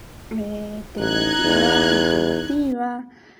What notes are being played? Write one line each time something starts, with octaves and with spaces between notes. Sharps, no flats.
A1 D#4 F#6 G#6
E2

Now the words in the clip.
te motiva, te motiva,